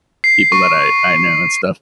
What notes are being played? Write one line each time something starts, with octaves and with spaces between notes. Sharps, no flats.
C7
C#6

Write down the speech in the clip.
people that I, I know and stuff.